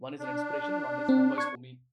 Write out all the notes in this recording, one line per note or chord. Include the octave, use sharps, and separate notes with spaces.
D4
C4
C#6 G#6